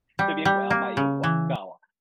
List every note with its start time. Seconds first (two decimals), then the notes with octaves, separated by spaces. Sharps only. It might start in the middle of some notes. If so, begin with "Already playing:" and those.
0.19 G3
0.45 G3
0.70 A#3
0.97 C#3
1.24 E3